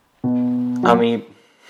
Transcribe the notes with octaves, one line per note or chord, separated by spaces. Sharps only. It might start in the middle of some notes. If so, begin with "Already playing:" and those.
B2
F#3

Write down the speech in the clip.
Ами,